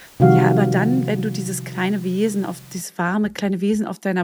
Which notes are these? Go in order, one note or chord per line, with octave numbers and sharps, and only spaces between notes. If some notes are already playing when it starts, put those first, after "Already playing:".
C3 D#3 F3 G3 F#4 F5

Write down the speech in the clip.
ja, aber dann, wenn du dieses kleine Wesen, auf dieses warme kleine Wesen auf deiner